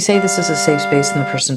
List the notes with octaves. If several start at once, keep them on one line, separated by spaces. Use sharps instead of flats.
G3 F5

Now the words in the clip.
say this is a safe space and the person